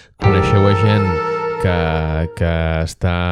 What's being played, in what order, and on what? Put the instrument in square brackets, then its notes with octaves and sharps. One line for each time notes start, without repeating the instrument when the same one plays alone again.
[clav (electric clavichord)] G#2 G4 [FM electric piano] E3 G3 [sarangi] A4 [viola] A#4